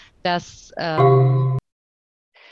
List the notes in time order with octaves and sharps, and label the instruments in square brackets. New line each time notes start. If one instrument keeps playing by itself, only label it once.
[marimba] C3 [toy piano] F#4 G4 F5